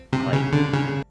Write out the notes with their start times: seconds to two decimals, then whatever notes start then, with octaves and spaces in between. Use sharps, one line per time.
0.13 C3
0.33 C#3
0.53 D3
0.73 C#3